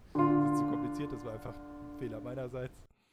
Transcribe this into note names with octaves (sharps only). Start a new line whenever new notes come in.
D3 F4